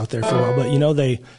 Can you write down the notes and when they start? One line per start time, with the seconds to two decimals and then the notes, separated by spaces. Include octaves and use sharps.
0.23 A3
0.29 F3
0.35 B3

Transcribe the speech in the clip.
out there for a while, but you know they